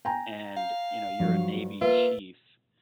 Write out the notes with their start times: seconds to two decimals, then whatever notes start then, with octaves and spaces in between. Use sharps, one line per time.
0.05 G5 G#5 A#5
0.57 F5
1.20 G2 F3 F#3
1.81 A#3 F4 B4 E5